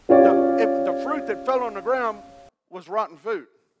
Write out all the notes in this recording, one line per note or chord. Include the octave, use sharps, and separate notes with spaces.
C#4 F4 G4 C#5 D5